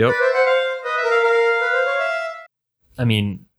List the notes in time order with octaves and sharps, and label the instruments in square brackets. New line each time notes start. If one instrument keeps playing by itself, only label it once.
[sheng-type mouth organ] B4 [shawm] D5
[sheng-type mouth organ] C5 [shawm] E5
[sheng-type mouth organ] C5 [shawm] F#5
[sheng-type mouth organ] C5 [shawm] F5
[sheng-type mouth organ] B4 [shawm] D#5
[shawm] E5
[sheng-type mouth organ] A#4
[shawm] F5
[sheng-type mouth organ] A#4 [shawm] F5
[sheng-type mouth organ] B4
C5
C#5
E5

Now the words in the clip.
Yep. I mean,